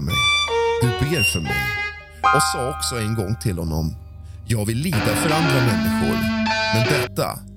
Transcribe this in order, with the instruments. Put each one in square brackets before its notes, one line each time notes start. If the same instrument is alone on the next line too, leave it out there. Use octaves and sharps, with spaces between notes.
[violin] D6
A#4
F#4
F7
G#4
[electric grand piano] G5 C6 D#6 F6
[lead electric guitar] G#2 D3
E4 G5
C#4 F4
A3
E5 A5
C3 F#4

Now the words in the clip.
mig. Du ber för mig. Och sa också en gång till honom Jag vill lida för andra människor, men detta